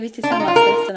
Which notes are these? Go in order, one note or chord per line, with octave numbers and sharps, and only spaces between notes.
D4
F4
D#4
F4
A#4